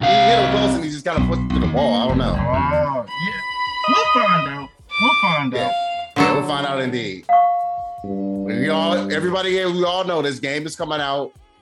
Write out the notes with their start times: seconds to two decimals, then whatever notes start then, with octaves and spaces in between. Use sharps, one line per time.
0.01 C2 F5
1.17 B1
1.50 B1
1.64 D#2
1.77 A#3
2.09 F1
2.33 F1
2.53 E2
3.08 B5
3.84 D#5
4.91 D6
5.56 F5
6.16 D3 F#3 A4
7.29 F5 C#6
8.04 G2